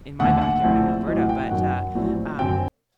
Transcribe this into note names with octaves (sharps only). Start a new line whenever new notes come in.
D#2 D3 A3 F#5
F#5
A#1 A2 A3 C4
A1 A2 F#3 D#5
F#5
G5
F#5
F#2 D#3 F#3 F#5
A#1 A2 F#3 A3 C4
F#2 D3 F#3 C4 G5